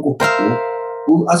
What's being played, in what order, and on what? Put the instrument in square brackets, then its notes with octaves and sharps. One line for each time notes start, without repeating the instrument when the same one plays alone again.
[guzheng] A#4 C5 E5 F5